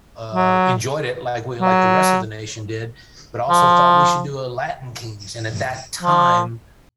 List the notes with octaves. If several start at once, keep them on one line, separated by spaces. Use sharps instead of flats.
F#3
F#3
F3
F3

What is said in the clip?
uh, enjoyed it like we like the rest of the nation did, but also thought we should do a Latin Kings. And at that time,